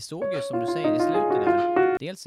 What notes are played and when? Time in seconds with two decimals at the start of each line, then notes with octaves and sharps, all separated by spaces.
0.22 C#5
0.53 F4
0.68 F4
0.84 D#4
1.00 F4
1.14 G#4
1.30 F#4
1.47 F4
1.76 F#4